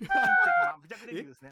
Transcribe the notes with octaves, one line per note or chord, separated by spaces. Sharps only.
G5
F#5
F5